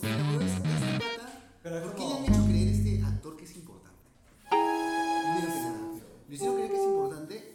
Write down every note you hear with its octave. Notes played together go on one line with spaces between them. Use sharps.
A2
D3
F#2
D#2
C2 D#4
A#4
G1 G#3
E4 G#4 G5 G#5 A#5
G4
G4